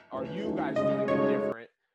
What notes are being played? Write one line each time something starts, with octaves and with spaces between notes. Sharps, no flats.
E3 A3 C#4
D#3 A3 D#4 F#4
C#3 G#3 C#4 G#4 D#5
C#3 G#3 D#4 F#4 A4 C#5